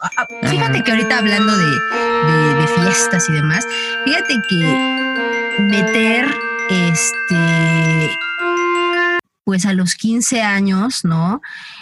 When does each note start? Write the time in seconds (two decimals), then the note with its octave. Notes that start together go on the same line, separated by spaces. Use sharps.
0.12 D7
0.30 A#3 D7
0.48 F7
0.66 G6
0.84 A3 G6
1.02 D7
1.20 F7
1.38 E6
1.56 A6
1.74 D7
1.92 A#3 A5
2.10 E6
2.27 A6
2.46 D7
2.64 G7
2.82 G6
3.00 G6
3.17 D7
3.36 G7
3.54 A#3 D7
3.71 F7
3.89 G6
4.08 G6
4.25 D7
4.44 F7
4.61 C4 C7
4.79 F7
4.97 G6
5.15 A#3 G6
5.33 C7
5.51 F7
5.69 A3 G6
5.87 C7
6.05 E7
6.23 A#3 D6
6.41 G6
6.59 C7
6.77 C7
6.95 E7
7.14 G6
7.31 E4 G6
7.49 C7
7.67 E7
7.86 C7
8.03 F7
8.21 F6
8.39 F4 F6
8.57 C7
8.75 F7
8.93 A6